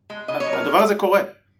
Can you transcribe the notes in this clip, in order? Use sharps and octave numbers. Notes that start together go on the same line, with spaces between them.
G#3
C#3 D#5
C#5
F#3
A#4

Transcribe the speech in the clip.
הדבר הזה קורה.